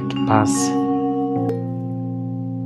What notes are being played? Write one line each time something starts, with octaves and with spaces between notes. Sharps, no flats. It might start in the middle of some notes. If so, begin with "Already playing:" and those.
Already playing: G#3 C#4 F#4
G#3 C#4 F#4
C#4 A#4 F#5